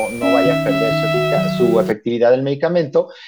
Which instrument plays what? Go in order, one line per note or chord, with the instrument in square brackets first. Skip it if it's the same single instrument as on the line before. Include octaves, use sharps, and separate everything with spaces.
[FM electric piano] C#4 [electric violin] E5
[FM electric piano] D#3
[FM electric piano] C#4 [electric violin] E5
[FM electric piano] D#3
F#4
F#3
F#4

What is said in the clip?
no vaya a perder su, su efectividad del medicamento